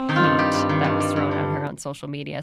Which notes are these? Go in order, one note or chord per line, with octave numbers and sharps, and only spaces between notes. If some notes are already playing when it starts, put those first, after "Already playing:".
Already playing: C4
D#3 D#4
F4
G2
G3 G4
G2
D#3
G2
G3
G2
D3